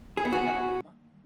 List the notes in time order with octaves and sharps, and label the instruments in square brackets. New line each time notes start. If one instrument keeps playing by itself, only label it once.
[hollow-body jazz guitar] G#4
B3
F#4